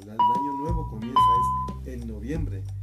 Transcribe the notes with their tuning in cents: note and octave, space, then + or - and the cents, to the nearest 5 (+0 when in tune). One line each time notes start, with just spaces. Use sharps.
B5 -30
B5 +35